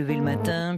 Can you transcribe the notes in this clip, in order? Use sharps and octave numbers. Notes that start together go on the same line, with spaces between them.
A#3
G#2
A3